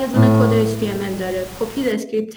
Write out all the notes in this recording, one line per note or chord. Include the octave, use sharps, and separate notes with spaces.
A2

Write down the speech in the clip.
یه دونه کد HTML داره copy script